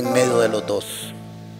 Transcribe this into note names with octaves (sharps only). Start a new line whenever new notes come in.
C4
D4
G4
A3
F3